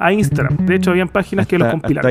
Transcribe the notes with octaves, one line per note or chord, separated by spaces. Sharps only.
C#3
D3
C#3
D3
F#3